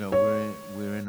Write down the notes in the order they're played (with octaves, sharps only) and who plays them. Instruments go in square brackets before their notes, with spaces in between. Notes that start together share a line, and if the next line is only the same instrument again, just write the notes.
[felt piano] C#5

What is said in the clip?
know, we're in, we're in